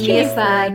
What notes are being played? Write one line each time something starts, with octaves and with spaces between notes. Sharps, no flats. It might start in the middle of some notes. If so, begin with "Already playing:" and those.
Already playing: A#2
C#5 E5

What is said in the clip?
je niet meeste. vaak, hè?